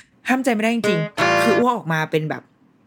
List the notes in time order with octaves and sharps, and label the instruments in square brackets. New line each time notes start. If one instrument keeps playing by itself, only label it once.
[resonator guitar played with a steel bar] G#3
[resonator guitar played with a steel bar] A2 E3 G3 [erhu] F4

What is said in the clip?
ห้ามใจไม่ได้จริงคืออ้วกออกมาเป็นแบบ